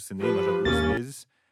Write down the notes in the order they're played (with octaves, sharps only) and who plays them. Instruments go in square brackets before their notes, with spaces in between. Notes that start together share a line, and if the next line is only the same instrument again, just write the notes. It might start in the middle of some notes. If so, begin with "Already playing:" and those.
[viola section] F3 B4 [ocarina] G4
[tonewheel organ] D#2 A#3 [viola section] C#4 [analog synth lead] A6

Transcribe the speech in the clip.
cinema já duas vezes,